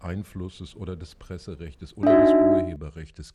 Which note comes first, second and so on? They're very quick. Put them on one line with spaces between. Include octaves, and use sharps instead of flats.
D4 E5 F#4 D#4